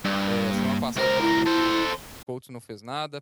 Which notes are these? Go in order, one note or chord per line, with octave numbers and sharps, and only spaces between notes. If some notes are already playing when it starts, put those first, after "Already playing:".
G2
A#3
C#2 A#4 C5
E4
A4 C5